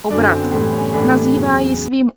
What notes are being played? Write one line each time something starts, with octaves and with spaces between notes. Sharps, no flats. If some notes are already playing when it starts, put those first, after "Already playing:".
F#2 D3 F#3 D4
C4
C4
B3
A2 E3 G3 C4
C#4
A2 E3 G3 D4
E2 C#3 F#3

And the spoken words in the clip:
obrat. Nazývá ji svým